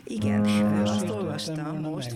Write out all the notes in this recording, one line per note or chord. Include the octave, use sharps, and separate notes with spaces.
G#2